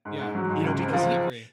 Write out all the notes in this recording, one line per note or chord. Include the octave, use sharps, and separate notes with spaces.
G#2
G#2
F#3
G#2
C#2
C3
F3